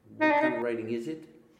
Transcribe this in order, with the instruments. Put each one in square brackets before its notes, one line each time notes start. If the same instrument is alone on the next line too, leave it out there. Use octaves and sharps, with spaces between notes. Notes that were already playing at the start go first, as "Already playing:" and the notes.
[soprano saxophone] D#4
D4
D#4